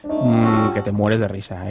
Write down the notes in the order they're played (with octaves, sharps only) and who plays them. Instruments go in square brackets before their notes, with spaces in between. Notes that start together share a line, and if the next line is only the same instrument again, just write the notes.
[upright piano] D4
[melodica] A3 [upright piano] C#4 D#4
[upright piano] C4 D4
[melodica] C#4 F#4 A4
[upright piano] F4 G4
G4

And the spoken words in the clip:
mm, que te mueres de risa.